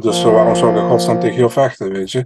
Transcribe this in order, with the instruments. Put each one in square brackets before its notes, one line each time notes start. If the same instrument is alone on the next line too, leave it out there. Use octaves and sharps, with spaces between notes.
[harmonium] F3 A#3